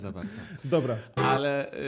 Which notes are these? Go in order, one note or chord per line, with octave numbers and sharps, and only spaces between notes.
C2 E3 G4 G#4